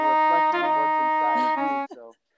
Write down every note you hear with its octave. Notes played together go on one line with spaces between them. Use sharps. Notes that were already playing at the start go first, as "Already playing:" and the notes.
Already playing: D#4
F4
D#4
C#4